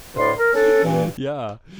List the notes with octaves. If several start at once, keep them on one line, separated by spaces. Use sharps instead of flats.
D2 A2 D5 C6
A#4
C#4 D4 A4
G2 A#2 E3